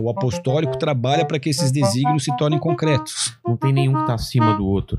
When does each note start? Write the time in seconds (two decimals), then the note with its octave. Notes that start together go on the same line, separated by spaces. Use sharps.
0.17 G3
0.32 F3
0.48 D3
0.64 C3
1.11 D3
1.58 F3
1.82 G3
2.05 B3
2.29 B3
2.52 F4
2.68 F4
2.83 D#4
3.45 F4
3.62 D#4
3.77 F4
3.93 D#4
4.40 D#4